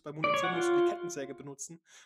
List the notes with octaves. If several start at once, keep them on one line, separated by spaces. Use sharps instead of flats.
D5
C#5
F#5
F4